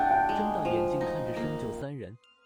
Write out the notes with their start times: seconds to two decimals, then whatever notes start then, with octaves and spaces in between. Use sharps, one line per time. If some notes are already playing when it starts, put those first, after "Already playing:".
Already playing: A3 D4 F#5 G5
0.11 G5
0.29 G#3
0.65 F3
1.01 D#4
1.37 A#3